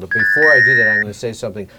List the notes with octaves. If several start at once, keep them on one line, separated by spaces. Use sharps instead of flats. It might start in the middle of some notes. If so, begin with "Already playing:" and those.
G#6
F#6 A6
A#6